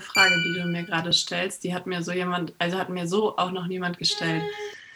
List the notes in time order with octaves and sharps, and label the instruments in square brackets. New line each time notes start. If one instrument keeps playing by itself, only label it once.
[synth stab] F#6 D7
[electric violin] G#4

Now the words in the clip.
Frage, die du mir gerade stellst. Die hat mir so jemand, also hat mir so auch noch niemand gestellt.